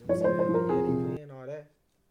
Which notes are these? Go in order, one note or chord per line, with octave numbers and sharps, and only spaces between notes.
F3 C#5
C#5
C5
F3
C5
F3
A#4
C4 G#4
C3